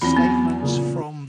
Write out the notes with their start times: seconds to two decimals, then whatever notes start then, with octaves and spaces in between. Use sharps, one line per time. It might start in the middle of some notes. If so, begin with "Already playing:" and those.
0.01 E2 F#3 C4 B5 G7
0.17 B3
0.62 A#2 C#3